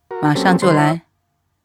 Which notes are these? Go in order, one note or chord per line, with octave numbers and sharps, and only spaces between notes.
F#4 A#4
F#3 A#3 C4 C#4 G4 A4
D3 G3 B4 C5 C6
E4 C#5 E5